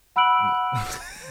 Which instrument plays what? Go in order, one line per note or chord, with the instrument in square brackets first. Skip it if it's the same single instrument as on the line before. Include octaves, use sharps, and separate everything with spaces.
[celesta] F#5 B5 E6 F#6 D7 F#7